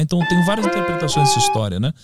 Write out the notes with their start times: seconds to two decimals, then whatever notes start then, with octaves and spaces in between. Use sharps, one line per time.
0.21 A5
0.61 F4 C5
1.13 G4 G#5